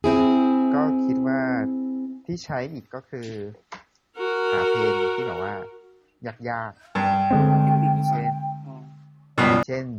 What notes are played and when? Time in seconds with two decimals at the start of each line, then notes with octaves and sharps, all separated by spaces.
0.04 C4 E4 G#4
4.17 F#4 A#4
6.95 G2 G5
7.31 D3 G#3 C4
9.38 C#2 G2 B2 D5